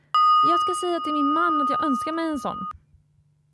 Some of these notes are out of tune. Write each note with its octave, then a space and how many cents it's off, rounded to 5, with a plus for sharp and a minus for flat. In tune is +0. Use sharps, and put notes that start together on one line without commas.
D#6 -10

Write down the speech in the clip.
jag ska säga till min man att jag önskar mig en sån.